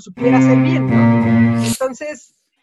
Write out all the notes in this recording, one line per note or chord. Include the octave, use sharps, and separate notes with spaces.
C3
A#2
A#2